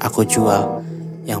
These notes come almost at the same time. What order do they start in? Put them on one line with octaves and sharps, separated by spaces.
B3 G#2 A#3 G3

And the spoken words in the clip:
aku jual yang